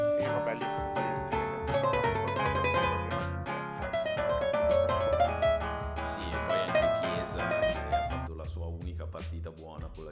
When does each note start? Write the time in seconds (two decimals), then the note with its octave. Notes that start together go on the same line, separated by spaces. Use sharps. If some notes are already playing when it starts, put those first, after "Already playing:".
Already playing: D4
0.25 D3 F#3 A3
0.61 D3 F#3 A3 G4
0.96 C#3 F#3 A3
1.32 C#3 F#3 A3 A4
1.67 C#3 F#3
1.72 A3 C#5
1.83 C5
1.93 B4
2.03 C#3 F#3 A3 A#4
2.15 A4
2.27 B4
2.36 C#3 F3 G#3 C5
2.45 B4
2.55 C5
2.64 B4
2.74 C#3 F3 G#3 C5
2.83 B4
3.11 C#3 F3
3.46 C#3 F3 G#3
3.82 A2 F#3
3.93 E5
4.05 D#5
4.17 A2 F#3 A3 D5
4.29 C5
4.41 C#5
4.53 A2 F#3 A3 D5
4.71 C#5
4.89 A2 F#3 A3 C5
5.00 C#5
5.13 D5
5.20 F5
5.24 A2 E3 G#3
5.42 E5
5.60 A2 E3 G#3
5.96 A2 E3 G#3
6.32 A2 E3 G#3
6.50 E5
6.68 A2 F3
6.75 D#5
6.82 E5
7.03 A2 F3 G#3
7.39 A2 F3
7.51 D#5
7.62 D#5
7.75 A2 F3
7.92 F5
8.10 C3 F3